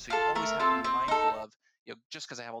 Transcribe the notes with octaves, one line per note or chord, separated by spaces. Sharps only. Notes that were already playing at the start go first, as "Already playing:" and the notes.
F4 A4
A3 A#4
C4 F4 A4
C4
D#4 A4